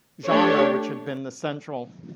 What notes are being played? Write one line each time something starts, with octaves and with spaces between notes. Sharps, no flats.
A3 D4 G4 C#5